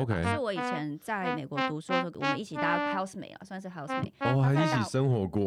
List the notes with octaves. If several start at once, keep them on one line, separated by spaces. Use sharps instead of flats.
A#3
B3
B3
C4
C4
C#4
D4
C4
C#4
D#4